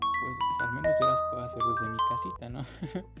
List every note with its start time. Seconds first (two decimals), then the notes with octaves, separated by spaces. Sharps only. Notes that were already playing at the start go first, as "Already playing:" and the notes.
0.02 C#6
0.14 B6
0.41 B5
0.60 F#6
0.84 D#5
1.02 D#6
1.60 D6
1.77 G6
1.99 C6